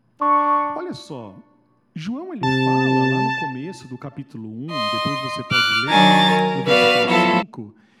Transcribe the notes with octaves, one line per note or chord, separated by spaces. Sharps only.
D4 C#6
C3 A5
D#5 C6
D6 F6 F#6
D#3 F#3 D4 G#5 A#5 A6
A#4
B3 F#4 B4 D5 F5
F3 F#3 B3 E4 A4